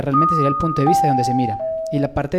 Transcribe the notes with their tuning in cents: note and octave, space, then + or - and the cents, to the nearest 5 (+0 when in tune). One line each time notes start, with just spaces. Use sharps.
D#6 -15
G5 +10
E5 -35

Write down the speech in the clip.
realmente sería el punto de vista de donde se mira. Y la parte